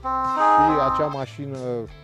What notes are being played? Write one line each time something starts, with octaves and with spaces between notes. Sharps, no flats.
C4
D#4 G#4
C4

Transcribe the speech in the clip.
Și acea mașină